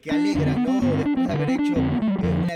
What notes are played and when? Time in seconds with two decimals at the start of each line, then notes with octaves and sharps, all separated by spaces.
0.11 D4
0.35 F2 D3 D4
0.46 C4
0.56 B3
0.67 C4
0.82 G2 D3 B3
0.94 C4
1.05 D4
1.17 C4
1.28 G2 D3
1.39 D4
1.48 C4
1.59 D4
1.76 F2 D3 C4
1.92 B3
2.02 A3
2.07 G3
2.19 G3
2.23 F2 D3 F3